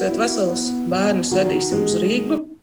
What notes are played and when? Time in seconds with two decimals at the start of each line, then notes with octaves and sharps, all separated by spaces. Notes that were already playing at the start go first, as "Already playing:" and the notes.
Already playing: B3 F#4
0.08 E4
0.50 B3
0.91 B2
1.31 D#3 F#4
1.72 G#3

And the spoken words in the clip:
tagad veselus bērnus vedīsim uz Rīgu,